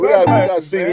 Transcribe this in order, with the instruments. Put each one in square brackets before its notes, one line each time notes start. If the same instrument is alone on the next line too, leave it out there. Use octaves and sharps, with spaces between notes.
[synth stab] A#2 G3 B3 D4 [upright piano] G5 A5